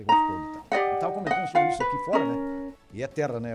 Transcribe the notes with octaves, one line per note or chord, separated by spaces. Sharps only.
D#4 A#5
G4 D5 D#5 F#5
D#5 F#5
F4 F5 F#5
B4
C#4 A#4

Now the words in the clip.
negócio todo e tal. Eu estava comentando sobre isso aqui fora, né? E é terra, né?